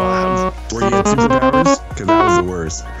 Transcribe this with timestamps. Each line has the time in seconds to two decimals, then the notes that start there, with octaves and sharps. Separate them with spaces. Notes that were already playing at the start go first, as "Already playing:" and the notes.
Already playing: F#3
0.81 G3
0.92 G3
1.05 G#3
1.18 A#3
1.30 C4
1.42 C4
1.53 C4
1.65 C#4
2.08 E4
2.20 F#4
2.27 F4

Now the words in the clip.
uh, Where you had superpowers? Because that was the worst.